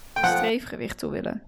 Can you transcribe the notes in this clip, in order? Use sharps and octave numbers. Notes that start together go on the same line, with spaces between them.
G5
F3 F#5